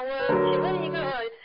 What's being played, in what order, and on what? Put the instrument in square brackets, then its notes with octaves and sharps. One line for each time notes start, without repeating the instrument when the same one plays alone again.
[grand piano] B4
D3 F#3 A#4